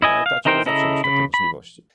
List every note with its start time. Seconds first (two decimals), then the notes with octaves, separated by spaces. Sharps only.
0.02 E4 D#5 G#5
0.26 F5
0.45 E3 D#4 A#4 C5 G5
0.66 C#3 E4 A4 D#5 A#5
1.04 C#3 B5
1.34 B5